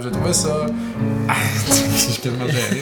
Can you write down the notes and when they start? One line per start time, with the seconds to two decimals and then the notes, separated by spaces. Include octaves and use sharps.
0.11 A1 F#2 F#3 G#3
0.57 A#3
0.94 A2 C#3 A3
1.65 G#1 D#3 A3 C#4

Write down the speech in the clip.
J'ai trouvé ça. Ah, j'ai quasiment gêné.